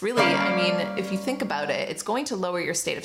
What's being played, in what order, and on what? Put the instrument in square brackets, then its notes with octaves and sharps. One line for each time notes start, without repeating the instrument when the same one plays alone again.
[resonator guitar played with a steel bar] G3 A#3 C#4 D5 F5